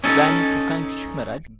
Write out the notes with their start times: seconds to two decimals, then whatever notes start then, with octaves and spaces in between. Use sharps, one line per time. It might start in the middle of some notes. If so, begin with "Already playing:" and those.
0.04 C#4 D#4 A4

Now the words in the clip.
Ben Furkan Küçükmeral.